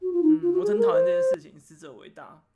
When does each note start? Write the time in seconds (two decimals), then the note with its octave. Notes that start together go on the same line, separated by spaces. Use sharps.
0.02 F#4
0.13 F4
0.23 D#4
0.42 F4
0.53 F#4
0.63 G#4
0.78 A#4
0.92 C5